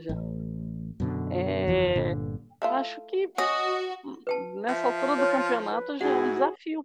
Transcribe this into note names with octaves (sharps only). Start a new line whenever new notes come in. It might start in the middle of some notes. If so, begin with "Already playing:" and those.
A1
F#2 B2 D3
F#1 E2 E3 F3
G1 A#2 D3
A3 E4 F4
C#4 F#4 D#5
B4 G5 A5
F3 E5
F4 C#5
B4
G#2 E4 F#4 G#4 F#5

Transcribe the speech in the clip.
já. É, acho que nessa altura do campeonato já é um desafio